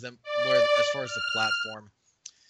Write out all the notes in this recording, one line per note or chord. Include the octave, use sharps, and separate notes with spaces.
D5
F6